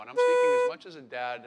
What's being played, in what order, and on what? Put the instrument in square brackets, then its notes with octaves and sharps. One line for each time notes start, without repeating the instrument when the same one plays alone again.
[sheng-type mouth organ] B4